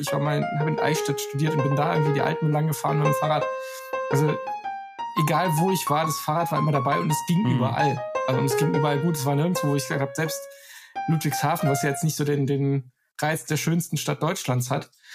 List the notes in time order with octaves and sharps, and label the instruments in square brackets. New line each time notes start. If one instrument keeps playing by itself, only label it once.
[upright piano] C#5
D#5
F5
A#4
A#4
G#4
A#4
C5
C5
A#4
A#4
G#4
A#4
G#4
C5
D#5
C5
C5
A#4
C5
G#5
G5
A#5
C6
C6
A#5
G#5
A#5
C#6
C#6
G#5
C6
C#6
C6
A#5
G#5
D#5
C5
A#4
G#4
A#4
A#4
C5
C#5
C#5
G5
G5
D#5
F5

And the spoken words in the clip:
Ich war mal, habe in Eichstätt studiert und bin da irgendwie die Alpen lang gefahren mit dem Fahrrad. Also egal wo ich war, das Fahrrad war immer dabei und es ging mhm. überall. Also und es ging überall gut. Es war nirgendwo, wo ich gesagt habe, selbst Ludwigshafen, was ja jetzt nicht so den, den Reiz der schönsten Stadt Deutschlands hat,